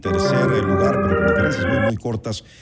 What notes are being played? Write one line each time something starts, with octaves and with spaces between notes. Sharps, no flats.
G3 G4
C#3 F4
F2 G4
G3 G4
F2 G#4
G3 G#4
A#4
F2
C5
F2
C4 C#5